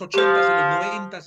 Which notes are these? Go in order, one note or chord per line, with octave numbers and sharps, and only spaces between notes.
F3 G4 C5